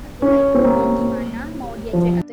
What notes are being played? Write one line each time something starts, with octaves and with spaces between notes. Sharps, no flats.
C#4
C4
A#3
F3